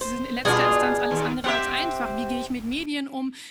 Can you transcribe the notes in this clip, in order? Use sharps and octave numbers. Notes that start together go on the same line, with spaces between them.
C5
B2 G3 D4 F4 G#4
D#2
C4 G4 E5 F#5